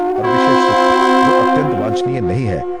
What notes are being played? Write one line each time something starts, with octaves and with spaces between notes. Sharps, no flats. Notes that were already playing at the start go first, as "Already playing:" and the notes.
C4 E4 C5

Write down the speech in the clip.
और विशेष सुख जो अत्यंत वांछनीय नहीं है,